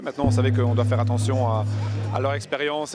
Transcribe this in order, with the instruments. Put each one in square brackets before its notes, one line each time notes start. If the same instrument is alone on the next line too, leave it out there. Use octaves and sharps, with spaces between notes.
[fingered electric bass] G#2 B3